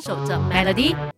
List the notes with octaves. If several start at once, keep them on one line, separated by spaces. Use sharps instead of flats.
C#3
F#2
B1
B2
D3